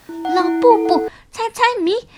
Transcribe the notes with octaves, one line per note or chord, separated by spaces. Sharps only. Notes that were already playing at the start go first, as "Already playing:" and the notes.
E4
F#5
E4
E4
A4
F#5